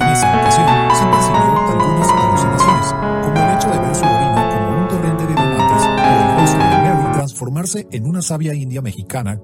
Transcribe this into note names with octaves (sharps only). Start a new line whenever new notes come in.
B2 F#5
G#5
A3
G#5
B2 A5
B5
F#3
B5
G#3 A#5
C6
F3
B5
F#2 A#5
B5
A#5
C#3
C6
A2 B5
G#3
A2 G5
F3
A2 G#5
A3 A5
A2
E3
C3 A5
A#5
G#3
A5
G5
C3 G#5
D#3 A5
G#5
G3 G5
A#2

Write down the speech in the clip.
en esa ocasión sí percibió algunas alucinaciones, como el hecho de ver su orina como un torrente de diamantes o el rostro de Mary transformarse en una sabia india mexicana